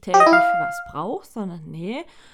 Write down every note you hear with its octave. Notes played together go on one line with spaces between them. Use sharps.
G4
D#5
E4
F5